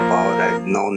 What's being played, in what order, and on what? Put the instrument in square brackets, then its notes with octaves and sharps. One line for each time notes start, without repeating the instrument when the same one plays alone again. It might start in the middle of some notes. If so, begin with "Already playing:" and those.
Already playing: [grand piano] F3 A#3 F4 [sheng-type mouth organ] A#4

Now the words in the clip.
about. I've known